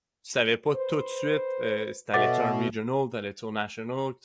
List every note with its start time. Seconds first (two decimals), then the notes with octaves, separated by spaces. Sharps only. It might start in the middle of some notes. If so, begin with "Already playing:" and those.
0.76 B4 C5
2.14 B2 A4 C#5 E5 F#5 D6 A6